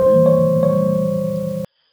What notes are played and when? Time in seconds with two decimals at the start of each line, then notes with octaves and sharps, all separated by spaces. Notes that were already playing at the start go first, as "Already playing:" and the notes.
Already playing: G3 C5
0.14 E3
0.26 C#5
0.39 C#3
0.63 G3 C#5